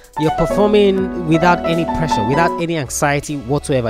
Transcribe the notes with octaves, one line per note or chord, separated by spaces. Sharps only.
A5
F#5
E5
B2 C#5
B3
E5
B3 F#5
E5
B2 A5
A5
F#3 B5